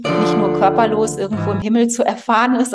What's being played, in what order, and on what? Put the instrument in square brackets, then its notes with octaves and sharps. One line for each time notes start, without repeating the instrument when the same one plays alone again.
[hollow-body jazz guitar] D2 D3 F3 D5
G#2 E3